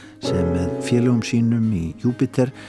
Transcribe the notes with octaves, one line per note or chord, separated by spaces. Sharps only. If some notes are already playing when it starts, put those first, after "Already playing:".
C3 F#3 C#4 G#4 A4 B4